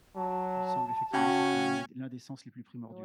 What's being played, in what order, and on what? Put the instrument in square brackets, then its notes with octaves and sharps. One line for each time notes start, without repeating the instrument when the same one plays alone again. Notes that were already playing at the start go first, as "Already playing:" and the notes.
[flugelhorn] F#3 [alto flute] A5
[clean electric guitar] C#3 G5 B5 [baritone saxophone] C#4 [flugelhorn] F#4